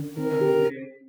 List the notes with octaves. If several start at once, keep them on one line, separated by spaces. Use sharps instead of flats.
C4 A#4
G4